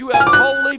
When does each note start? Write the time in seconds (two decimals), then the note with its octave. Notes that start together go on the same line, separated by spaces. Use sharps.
0.14 G#5
0.20 F6
0.27 D6
0.33 F#6